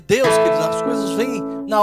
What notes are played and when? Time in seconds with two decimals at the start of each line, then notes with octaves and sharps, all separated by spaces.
0.24 E3 A3
0.86 C#4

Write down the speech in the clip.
Deus, queridos, as coisas vêm na